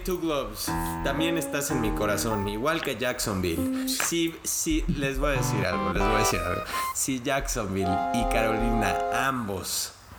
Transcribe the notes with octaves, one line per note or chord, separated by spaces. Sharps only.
E2
C#4
D#2
A5
C4
B2 D3
G3 C5
G4 B4 D5 E5 F#5
D#5
C6
C4 G#4 F5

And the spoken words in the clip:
Two Gloves. También estás en mi corazón, igual que Jacksonville. Si, si, les voy a decir algo, les voy a decir algo. Si Jacksonville y Carolina, ambos,